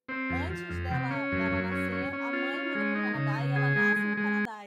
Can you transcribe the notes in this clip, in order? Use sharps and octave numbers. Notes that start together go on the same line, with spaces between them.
C4
F2
F3
F2
C3
C#4
F#2
F#2
C#4
C#4
C#4
F4
C#4
G#3
D#4
C#3
C#3
G#4
G#3
G#3
G#3